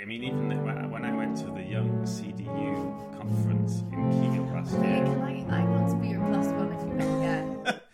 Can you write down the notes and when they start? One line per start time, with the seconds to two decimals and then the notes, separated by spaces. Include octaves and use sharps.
0.18 D3 G3 B3
0.94 D#3 F#3 A3 C#4
1.69 A#2 F#3 A3
2.43 D#3 G#3 C#4
3.17 A2 F3 G#3
3.93 C3 F3 A3 C4
4.67 C#3 F#3 A3 C4
5.42 A2 F3 A#3 C#4
6.16 E3 G#3 C#4
6.91 D#3 G#3 C4